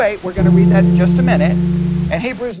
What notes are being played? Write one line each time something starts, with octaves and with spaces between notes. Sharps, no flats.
D2 D3 F3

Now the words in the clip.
8. We're going to read that in just a minute. And Hebrews